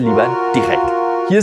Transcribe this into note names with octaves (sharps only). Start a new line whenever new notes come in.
F4 F#4 A#4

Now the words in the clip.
lieber direkt. Hier